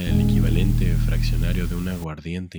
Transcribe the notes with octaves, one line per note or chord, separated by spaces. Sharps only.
D#1 G#3